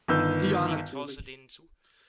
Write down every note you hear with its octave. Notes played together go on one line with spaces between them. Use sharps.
G1 D#3 B4 E6 G6